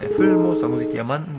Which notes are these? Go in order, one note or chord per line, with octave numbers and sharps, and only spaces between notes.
G#4
A4
D#4
A4